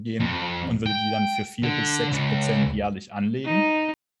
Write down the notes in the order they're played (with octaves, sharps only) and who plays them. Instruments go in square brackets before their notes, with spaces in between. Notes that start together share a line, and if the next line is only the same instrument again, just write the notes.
[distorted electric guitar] F2
G5
D3
C#2
[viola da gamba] D#4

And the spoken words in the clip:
gehen und würde die dann für vier bis sechs Prozent jährlich anlegen